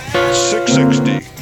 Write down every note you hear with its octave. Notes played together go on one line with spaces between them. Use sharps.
F4 B4 C#5
D3 A#3 C4